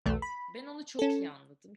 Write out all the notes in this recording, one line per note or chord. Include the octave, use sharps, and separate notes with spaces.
B1 E2 A3
B5
C#4 A4